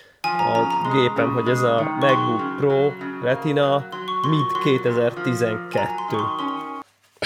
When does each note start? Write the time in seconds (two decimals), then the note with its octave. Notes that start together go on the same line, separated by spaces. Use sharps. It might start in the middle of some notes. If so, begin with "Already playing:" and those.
0.24 F3 G#5
0.39 A#5
0.55 C#3 A#5
0.70 A#5
0.85 G#3 C6
1.16 C#3
1.46 G#3
1.78 D#3
2.02 C#6
2.08 F#3 C6
2.39 C#3
2.70 F#3
3.01 C#3
3.32 A#3
3.62 F#3
3.92 F#3 C6
4.08 C#6
4.24 A#2 C6
4.39 C#6
4.55 F#3 C6
4.86 A#2
5.17 F3
5.46 A#2
5.73 G#5
5.78 F#3 A#5
5.98 C6
6.08 D#3
6.14 C#6
6.19 C6
6.39 C#4 C6